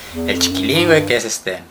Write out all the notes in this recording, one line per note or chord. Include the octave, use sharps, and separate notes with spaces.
E2
F2
F#2
G2
G#2
G2